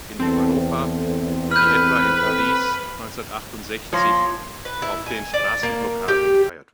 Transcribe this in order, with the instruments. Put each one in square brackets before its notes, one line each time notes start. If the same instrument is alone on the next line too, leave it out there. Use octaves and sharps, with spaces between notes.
[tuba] E2 [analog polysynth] C4 A4
[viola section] B4 [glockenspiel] F6 G6
[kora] F3 A#3 [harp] C#5 C6 A#6
[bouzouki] B4
E4
G#5
D5
A#3
G4